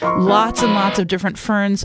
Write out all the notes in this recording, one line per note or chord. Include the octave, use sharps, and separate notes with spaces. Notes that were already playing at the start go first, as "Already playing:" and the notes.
F3 E4 A#4 D#5 C6 C#6
E3 B3 F4
D#3 F3 D#4 B4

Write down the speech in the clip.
Lots and lots of different ferns.